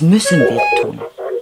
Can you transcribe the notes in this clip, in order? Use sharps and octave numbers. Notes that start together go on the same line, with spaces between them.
C#5
G#5